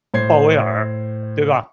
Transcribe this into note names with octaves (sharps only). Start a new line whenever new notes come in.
A2 C5 G#6 C7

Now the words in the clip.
鲍威尔，对吧？